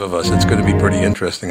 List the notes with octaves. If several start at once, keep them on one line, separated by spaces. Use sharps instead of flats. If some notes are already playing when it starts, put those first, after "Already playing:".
G#1 F#2 F3 A#3 F4
F#2 D#3 G#3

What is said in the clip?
of us. It's going to be pretty interesting,